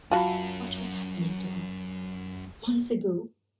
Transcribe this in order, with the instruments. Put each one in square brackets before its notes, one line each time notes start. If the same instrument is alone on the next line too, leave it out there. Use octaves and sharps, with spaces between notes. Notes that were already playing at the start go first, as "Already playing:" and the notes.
[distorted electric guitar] F#2 [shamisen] F4 F#4 [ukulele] A5 B5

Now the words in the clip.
What was happening to her? Months ago,